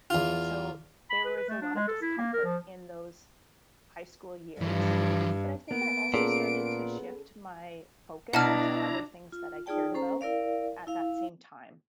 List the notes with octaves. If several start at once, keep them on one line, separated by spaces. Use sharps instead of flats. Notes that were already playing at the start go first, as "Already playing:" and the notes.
E2 F4
B5
B4
B4
A3
D4
G#3
A4
E4
A#3
A#4
F3
G2 E3 F3
A#3 B3 D7
A#2 C#4 G#4 A4
B2 D4 E4 F#5 A5 A#5 F6
F4
D#4 F4 G#4 D5 G5 A5
C#4 A4 C5 A#5 C#6
E4 A#4 D5 F5
E4 F5